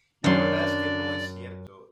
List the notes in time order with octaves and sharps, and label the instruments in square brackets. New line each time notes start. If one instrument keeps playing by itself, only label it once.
[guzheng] F#2 C6 [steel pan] D#3 F#3 [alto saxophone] D4 [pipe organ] D5